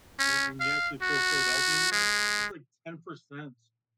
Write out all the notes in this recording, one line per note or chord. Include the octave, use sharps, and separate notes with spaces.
C#4
F5
F#4
G#3